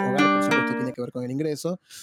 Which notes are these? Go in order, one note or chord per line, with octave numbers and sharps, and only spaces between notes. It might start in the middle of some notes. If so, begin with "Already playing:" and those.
Already playing: G3
D4
A#3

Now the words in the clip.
hogar, por supuesto tiene que ver con el ingreso,